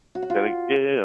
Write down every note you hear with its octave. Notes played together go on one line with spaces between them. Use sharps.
F#4
F#5
F4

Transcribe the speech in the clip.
Yeah, yeah,